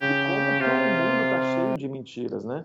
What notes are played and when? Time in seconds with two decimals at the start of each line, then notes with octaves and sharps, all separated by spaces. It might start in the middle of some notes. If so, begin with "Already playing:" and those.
Already playing: C#3 G4
0.60 C3 F4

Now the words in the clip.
De como que o mundo tá cheio de mentiras, né?